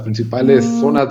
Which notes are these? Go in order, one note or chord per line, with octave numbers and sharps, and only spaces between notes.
A#3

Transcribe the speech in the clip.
principales zonas